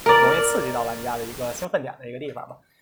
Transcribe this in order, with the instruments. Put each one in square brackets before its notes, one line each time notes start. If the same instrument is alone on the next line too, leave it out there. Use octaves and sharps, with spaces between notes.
[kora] A#4 D5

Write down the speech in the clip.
容易刺激到玩家的一个兴奋点的一个地方吧，